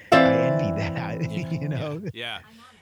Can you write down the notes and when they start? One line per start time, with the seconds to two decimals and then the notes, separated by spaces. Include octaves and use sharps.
0.12 E3 C4 C5 D5 E5 F5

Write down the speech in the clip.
i envy that yeah, you know? Yeah, yeah.